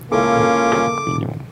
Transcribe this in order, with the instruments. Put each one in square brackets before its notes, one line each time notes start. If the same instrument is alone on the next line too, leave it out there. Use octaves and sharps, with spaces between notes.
[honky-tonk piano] C#2 E4 A4 [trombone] A#3 [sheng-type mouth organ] C#4 F4 [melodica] D6